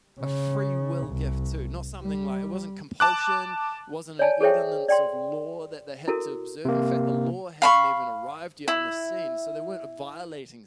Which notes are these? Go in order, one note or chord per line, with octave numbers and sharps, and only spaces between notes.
C#3
C2
G3
A5 D6 F#6
C#5 D5 G#5 A5
G#4 A4 C5 C#5 E5 G5
D5 G5 C6
E4 F#4 A4 A#4
C3 A#3
F5 B5 C#6
E4